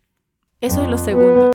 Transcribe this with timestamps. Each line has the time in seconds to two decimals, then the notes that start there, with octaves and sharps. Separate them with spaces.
0.67 F2
1.15 B3